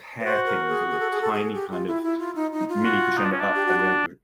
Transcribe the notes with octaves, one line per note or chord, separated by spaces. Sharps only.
B4
F#4 C5
A#4
G#4
G#4
A4
G#4
A4
G#4
G4
F4
E4
E4
F4
D#4
D#4
F4
F#4
D#4
D4
C#4
D4
G4
F#4
F4
F#4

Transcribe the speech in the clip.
hairpins, a little tiny kind of mini crescendo up and then